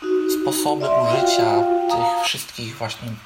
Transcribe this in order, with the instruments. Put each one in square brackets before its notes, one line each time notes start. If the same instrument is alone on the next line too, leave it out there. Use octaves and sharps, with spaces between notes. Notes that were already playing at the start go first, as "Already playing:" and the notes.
[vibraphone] D#4 F#4
D5 E5 C6
F4 F#4 F5 G5
F5 A5 A#5 D#6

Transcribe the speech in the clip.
sposoby użycia tych wszystkich właśnie